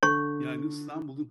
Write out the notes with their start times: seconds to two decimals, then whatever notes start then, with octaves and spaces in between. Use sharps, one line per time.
0.03 D3 C#5 C#6